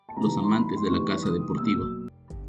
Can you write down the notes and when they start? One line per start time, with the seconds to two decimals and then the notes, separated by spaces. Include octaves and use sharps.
0.09 A5
0.17 E3 G3 B3 D#4 A#5
0.43 C6
0.51 B5
0.76 C6
0.86 E3 G3 B3 D#4 C#6
1.22 D#6
1.57 B2 F#3 A#3 E6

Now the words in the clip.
los amantes de la casa deportiva.